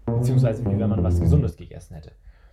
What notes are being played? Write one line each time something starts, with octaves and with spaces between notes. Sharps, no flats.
A#2
B2
C3
G2
G#2
F2
E2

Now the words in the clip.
Beziehungsweise wie wenn man was Gesundes gegessen hätte.